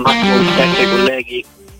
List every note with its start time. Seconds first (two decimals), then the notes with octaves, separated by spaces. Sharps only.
0.07 A#3
0.23 G3
0.39 F3
0.48 G3
0.55 F3
0.72 G3